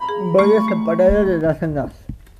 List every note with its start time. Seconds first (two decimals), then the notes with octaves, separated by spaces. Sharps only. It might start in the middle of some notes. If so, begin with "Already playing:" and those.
Already playing: A#5 B5
0.09 G#4
0.39 A3 C#6
0.68 A3
0.99 A3